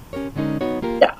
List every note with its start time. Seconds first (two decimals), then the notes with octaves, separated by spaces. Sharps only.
0.13 C#4 G4 A#4 C#5
0.36 D3 G#3 C#4 D#4 A#4
0.61 F#3 B3 D#4 F#4 C#5
0.82 A#3 F4 G4 A#4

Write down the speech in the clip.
Ya.